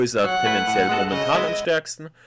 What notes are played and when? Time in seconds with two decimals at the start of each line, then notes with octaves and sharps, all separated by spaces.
0.24 F#3 F#5
0.46 A3 E4 B4
0.68 A2
0.89 G#3 B3 F#4 A4
1.11 C#3 D#5
1.33 G#3 B3 E4